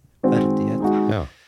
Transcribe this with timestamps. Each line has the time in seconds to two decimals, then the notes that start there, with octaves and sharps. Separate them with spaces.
0.23 D#3 G#3 C4 F#4
0.80 G#3 D#4 F#4